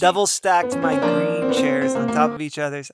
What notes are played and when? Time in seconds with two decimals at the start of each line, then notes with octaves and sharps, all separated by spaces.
0.63 B3
0.72 C#4
0.82 C4
0.92 C#4
1.02 F3 A#3 D4
1.42 C4
1.49 B3
1.57 C4
1.82 C4
1.95 A#3
2.08 A#3